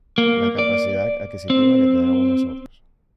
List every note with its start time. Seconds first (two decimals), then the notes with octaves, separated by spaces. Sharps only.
0.18 A#3
0.59 D5
1.50 C4